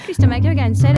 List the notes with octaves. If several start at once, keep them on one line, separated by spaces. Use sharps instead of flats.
G2 C4
C3